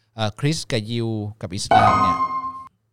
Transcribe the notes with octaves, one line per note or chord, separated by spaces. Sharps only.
F#5
D#6
C6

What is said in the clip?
คริสต์กับยิวกับอิสลามเนี่ย